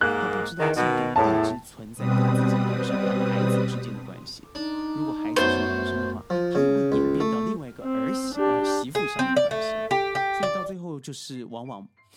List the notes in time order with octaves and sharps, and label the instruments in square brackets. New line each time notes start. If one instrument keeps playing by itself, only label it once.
[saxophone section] G#2 A#3 [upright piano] F#6
[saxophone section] E2 D#3
B2 D#3
[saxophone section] E2 A2 [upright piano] A5
[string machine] B2 G3 C4 B4 D#6
[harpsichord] D4 [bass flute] D#4
[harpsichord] F#2 A3 B3 [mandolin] C5
[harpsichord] F3
C#3
C#2
A3
[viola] C4
D4 G4
[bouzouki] G#4
C4
D5
A3
G4
G4
D5